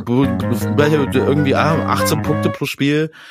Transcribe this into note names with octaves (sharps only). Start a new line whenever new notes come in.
F#2 C#5
G#2 C5
G#2 A#4
A2 A#4
A4
G2 A#4
F#2
G2 A#4
B4
D5
D5
G2 C#5
C5
A2
G#2
G2 C#5
G#2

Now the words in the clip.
Hm. Irgendwie ah, 18 Punkte pro Spiel,